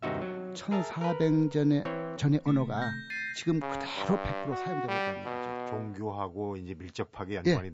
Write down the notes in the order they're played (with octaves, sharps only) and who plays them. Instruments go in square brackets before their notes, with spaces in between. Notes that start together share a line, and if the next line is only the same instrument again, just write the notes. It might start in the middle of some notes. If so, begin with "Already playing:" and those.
[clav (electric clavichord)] G2 C3 D#3 D#4 F#4 E5
F#3
G#4 A#4 E5 A5 A#5
A#4 B4
E3 C4 C#5
[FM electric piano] C3 D#3 A3
[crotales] G6 A#6
A6 C7 D#7
[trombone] C#3
G2
F#4
G3
B2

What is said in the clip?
네. 1400전의 전의 언어가 지금 그대로 100% 사용되고 있다는 얘기죠. 종교하고 이제 밀접하게 연관이 예.